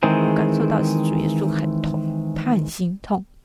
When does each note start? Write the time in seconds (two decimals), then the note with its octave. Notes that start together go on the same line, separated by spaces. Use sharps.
0.03 D#3 E3 G#3 C4 G#4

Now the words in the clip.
我感受到是主耶稣很痛，他很心痛。